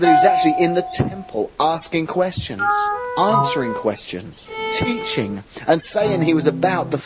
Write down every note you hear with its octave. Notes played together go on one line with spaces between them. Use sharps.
F4 F#5 C6
G#4 F6
B4
C#3 B5 D#6
B4
A4
C3 E3